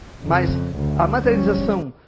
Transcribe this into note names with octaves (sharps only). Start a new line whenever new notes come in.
F2 C#3
D2
F3 G3 C#4